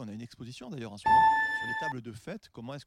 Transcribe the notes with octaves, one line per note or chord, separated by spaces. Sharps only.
A5 A6